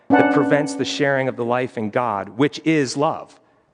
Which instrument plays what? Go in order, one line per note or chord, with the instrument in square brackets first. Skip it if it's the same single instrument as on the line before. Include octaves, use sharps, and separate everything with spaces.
[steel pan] C#4 D4 B4 F#5 A5